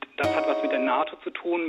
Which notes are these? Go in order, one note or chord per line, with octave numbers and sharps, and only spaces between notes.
D#4 E4 G#4 C#5 D#5 F#5